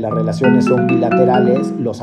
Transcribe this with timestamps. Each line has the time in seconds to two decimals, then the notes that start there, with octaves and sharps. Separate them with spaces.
0.11 E3
0.44 G#3 B3 G#4
0.67 F#4
0.78 F#3
0.89 E4
1.11 F#3 F#4
1.34 G#3 G#4
1.45 F#3
1.56 E4